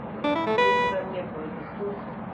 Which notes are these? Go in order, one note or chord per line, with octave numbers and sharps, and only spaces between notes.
D4
E4
A3
B4